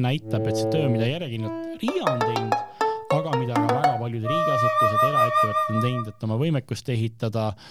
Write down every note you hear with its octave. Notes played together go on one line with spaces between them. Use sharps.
A2
E4
D5
D#5
A4
G4
G#5
A4
C#5
A#4
D4
B3
F#5
D#5 D6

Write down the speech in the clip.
näitab, et see töö, mida järjekindlalt RIA on teinud, aga mida ka väga paljud riigiasutused, eraettevõtted on teinud, et oma võimekust ehitada,